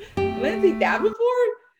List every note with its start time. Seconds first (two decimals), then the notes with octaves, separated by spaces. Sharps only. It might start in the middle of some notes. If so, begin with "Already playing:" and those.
0.17 A3 G4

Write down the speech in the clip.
Lindsay Davenport?